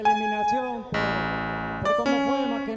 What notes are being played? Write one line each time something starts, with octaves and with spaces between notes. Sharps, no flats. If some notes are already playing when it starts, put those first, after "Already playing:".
G#5
A1
D5
C#4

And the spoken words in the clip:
eliminación, por, por cómo fue más que